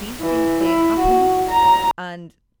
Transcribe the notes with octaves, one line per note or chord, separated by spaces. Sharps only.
E3
E4
F#4
A#5